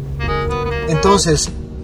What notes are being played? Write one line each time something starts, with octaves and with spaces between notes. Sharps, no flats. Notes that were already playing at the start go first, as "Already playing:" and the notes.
A#3
G#3 A#4
B3
B3
A#3
C#4
E4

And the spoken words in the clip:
Entonces,